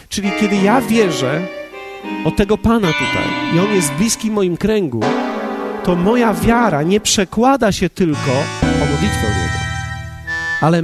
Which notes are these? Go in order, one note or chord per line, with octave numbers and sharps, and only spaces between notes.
D#4 G#4 A4 F5 A5 D6
F#2 D#3 B3 F#4 A#4 D#5
C#4 D#4 F#4 G4 C#5 D5
D5
G4 C5
G3 G#3 C4 D#4
D4 B5 F#6 C#7
B2 C4 D#4 B5 F7 G7
D3 A3 C6
C4 D5
G#3 A3 B3 C#4 G4
A2 E3 C#4 D4 F#4
D#2 D#3 B3 C#4 E4 B4 F#5 G5
F#2 A#2 A#6
E3 A6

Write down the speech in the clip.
czyli kiedy ja wierzę o tego Pana tutaj i On jest bliski moim kręgu, to moja wiara nie przekłada się tylko o modlitwę o Niego, ale